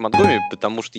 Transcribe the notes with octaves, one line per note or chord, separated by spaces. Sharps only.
G#5
C5
G#5